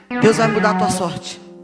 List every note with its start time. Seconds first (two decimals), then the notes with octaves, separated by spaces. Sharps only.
0.11 B3
0.22 D4
0.33 D#3
0.44 G#4
0.55 F#3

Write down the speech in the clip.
Deus vai mudar a tua sorte.